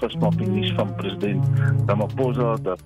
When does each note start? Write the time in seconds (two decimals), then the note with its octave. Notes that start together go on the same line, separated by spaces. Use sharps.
0.13 A2 E3
0.41 F#3
0.71 F3
1.29 A2 C#3
1.87 C#3
2.17 C#3